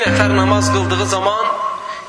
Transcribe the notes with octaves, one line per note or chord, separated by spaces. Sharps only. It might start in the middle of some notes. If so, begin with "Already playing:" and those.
G2 C4 G6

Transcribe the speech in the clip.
nəfər namaz qıldığı zaman